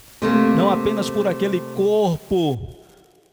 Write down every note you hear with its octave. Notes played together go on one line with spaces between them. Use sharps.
C3 A3 A#3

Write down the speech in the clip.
não apenas por aquele corpo